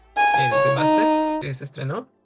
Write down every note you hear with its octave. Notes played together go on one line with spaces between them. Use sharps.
G#5
C#5
D#4